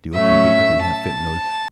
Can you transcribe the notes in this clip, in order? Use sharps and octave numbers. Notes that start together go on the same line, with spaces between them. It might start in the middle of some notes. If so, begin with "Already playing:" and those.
A2 F#3 A3 C#4 E5
A5